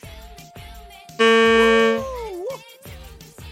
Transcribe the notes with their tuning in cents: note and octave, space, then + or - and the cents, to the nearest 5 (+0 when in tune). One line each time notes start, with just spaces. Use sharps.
A#3 -45